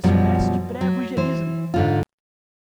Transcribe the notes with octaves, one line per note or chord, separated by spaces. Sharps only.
F#2 B2 F3 G3
F#3
E3 C5
G#2 D3 F4